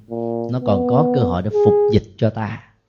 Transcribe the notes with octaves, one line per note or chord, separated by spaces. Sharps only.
A#2
B3
G#4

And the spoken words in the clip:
nó còn có cơ hội để phục dịch cho ta